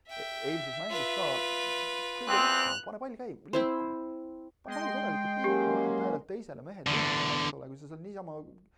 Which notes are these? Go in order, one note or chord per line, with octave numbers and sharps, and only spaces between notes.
E5 G5
F4 B4
E2 C4 F#6 F7
C4 E4 C5
G#3 D#5 G5 C6
F#3 A#3 C#4 G4
E2 D3